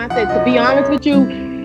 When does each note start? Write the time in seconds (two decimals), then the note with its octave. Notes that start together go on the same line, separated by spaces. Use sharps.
0.10 F3 F#5
0.29 F#2 D#5
0.49 C4 D#5
0.68 F#2 C#5